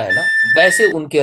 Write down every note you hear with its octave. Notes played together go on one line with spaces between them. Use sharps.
A6
A6
A#6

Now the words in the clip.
है ना, वैसे उनके